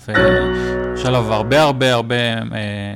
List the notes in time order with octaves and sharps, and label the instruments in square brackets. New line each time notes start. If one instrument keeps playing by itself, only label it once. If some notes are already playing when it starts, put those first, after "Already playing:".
[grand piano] B1 F#3 C#5 F#6 A6 A#6